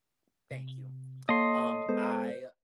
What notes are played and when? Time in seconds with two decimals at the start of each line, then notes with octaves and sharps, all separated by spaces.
0.51 C3
1.29 A#3 A4 C#5 D#5 A5 C6
1.89 G#3 B3 A4 C5